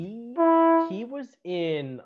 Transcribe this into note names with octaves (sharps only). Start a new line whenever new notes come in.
E4